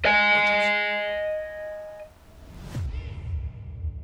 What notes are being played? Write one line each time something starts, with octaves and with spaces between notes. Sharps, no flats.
D#5 G#5